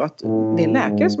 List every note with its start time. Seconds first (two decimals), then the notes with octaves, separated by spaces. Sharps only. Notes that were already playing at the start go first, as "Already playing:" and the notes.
0.24 A2
0.84 G#2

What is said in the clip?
att det är en läkare som